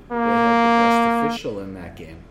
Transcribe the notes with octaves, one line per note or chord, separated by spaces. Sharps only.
A#3